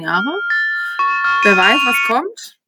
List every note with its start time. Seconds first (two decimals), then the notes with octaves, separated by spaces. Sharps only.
0.13 F6
0.50 A6
0.99 C#6
1.24 F6
1.43 D#7
1.62 F7
1.94 C#7